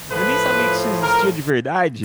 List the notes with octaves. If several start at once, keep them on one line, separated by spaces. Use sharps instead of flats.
A2 F3 B4
A#4